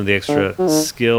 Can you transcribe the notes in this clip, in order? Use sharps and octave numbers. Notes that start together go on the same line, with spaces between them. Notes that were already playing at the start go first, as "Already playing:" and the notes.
D3
F#3
D#3